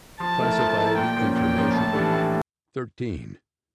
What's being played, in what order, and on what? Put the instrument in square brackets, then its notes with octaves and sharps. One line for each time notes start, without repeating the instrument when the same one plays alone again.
[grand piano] F3 [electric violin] A5
[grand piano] A3 E4 A#4
F3
A3 E4 A#4
[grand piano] A#2 [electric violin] G5
[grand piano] F3 A#3 C#4
[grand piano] A#2 [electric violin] G5
[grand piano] F3 A#3 C#4
[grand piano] A2 [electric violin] A5
[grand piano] E3 G3 D4 A4
A2